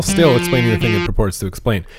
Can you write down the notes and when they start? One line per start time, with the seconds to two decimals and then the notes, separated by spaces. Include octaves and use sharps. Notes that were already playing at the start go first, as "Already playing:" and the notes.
0.09 G3
0.22 F3
0.81 F3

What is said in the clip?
mm-hmm. still explaining the thing it purports to explain.